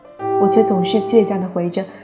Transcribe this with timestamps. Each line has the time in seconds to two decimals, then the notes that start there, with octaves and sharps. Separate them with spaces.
0.19 A2 G4